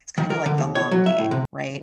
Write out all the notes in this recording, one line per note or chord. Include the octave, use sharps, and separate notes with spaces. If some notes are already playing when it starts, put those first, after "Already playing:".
D#3
A#4
D3
D#2
C#5
F#3
E5
A2
C3